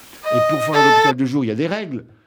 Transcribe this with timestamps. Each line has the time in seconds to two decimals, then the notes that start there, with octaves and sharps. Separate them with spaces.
0.24 D#5
0.74 A4